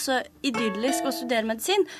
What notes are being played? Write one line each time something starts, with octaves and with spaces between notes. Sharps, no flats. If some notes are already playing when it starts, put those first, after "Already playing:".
A4 C#5 E6
E4 E5 F5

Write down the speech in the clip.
så idyllisk å studere medisin.